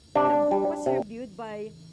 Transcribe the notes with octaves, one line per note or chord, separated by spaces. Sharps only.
C3 D4
G3
C3